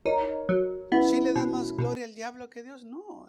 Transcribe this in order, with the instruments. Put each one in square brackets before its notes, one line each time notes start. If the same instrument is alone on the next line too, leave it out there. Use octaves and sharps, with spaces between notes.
[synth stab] D#4 [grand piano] A#4 C#5
[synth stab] F#3
[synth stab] B3 [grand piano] C#4 E4
[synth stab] B2
B2